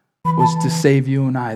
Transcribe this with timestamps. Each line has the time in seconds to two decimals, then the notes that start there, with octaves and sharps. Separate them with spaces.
0.25 E3 B5
0.39 A5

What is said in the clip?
was to save you and I.